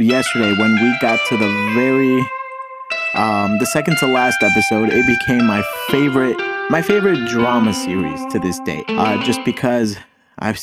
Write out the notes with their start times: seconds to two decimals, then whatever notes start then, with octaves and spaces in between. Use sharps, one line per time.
0.10 E5
0.26 F5
0.43 F5
0.60 F5
0.77 G5
0.93 E5
1.09 D5
1.26 B4
1.42 B4
1.67 C5
2.92 E5
3.16 E5
3.91 F5
4.16 G5
4.41 G5
4.86 F5
4.91 G5
5.40 E5
5.57 D5
5.73 B4
5.90 F4
6.39 G4
6.90 F4
7.15 F4
7.39 B3
7.64 C4
8.89 A3
9.05 B3
9.21 C4